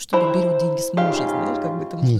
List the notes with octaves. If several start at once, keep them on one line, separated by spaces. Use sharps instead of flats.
E4 C5 A#5
G#2 C#3 F4 G4 F5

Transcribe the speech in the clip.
чтобы берет деньги с мужа, знаешь, как бы это можно